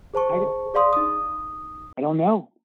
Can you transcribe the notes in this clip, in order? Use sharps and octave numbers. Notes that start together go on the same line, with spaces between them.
G#4 C5 A5 C#6
G#4 D5 F5 C6 D#6
D#4 D#6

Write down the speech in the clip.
I I don't know.